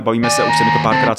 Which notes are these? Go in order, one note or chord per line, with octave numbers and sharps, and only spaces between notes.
D#2 D5 G#5
A#5
D2 C4 A5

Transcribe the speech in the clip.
bavíme se, už se mi to párkrát